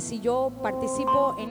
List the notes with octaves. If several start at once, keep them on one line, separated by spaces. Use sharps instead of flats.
C4
C6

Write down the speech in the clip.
si yo participo en